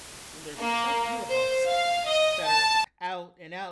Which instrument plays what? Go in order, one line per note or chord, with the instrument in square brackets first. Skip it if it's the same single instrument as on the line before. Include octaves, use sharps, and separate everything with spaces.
[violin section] A#3
C5
F5
D#5
A5